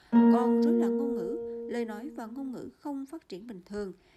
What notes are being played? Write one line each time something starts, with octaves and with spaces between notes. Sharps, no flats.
A#3 A#4